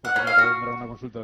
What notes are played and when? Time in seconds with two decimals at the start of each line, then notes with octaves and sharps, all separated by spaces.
0.05 F#5
0.16 C#4
0.27 F5
0.38 F#4